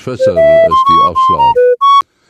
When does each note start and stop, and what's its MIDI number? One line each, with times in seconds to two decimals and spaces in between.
0.20 0.30 72
0.36 0.66 76
0.71 0.85 84
0.85 1.06 85
1.16 1.37 84
1.38 1.51 82
1.56 1.73 71
1.81 1.99 85